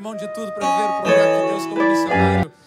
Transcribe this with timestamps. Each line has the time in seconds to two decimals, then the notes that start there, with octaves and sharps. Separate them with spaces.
0.12 D#5
0.61 C#4
1.05 E3 D#4 A4 C#5
1.42 F#4
1.76 E4 B4 D5
2.10 F#2 G4 B4 D5 F5 G#5